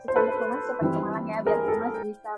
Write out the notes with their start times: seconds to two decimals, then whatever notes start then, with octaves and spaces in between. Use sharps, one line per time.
0.08 C5
0.16 A4 B4
0.81 E3 G3 C4 E4
1.47 G#4 A#4
1.68 A4